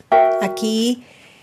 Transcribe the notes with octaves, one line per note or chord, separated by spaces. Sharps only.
F#4 A#4 E5 G5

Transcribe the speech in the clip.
Aquí